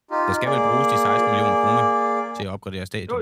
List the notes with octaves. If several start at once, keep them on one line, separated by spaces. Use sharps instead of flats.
D#4 F4 G4
A#3 G#4 D5